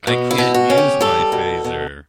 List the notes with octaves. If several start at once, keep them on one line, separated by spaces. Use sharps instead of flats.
B2
E4
B2
F#4
C#4
G4
G3 A4
B2
B2